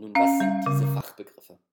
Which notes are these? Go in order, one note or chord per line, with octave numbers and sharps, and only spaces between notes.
C#4 F5
G3
C#3